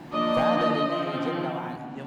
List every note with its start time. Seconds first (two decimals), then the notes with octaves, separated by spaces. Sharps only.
0.12 F3 A#3 D4 D#5
0.89 F3 C4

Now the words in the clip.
فهذا لله جل وعلا.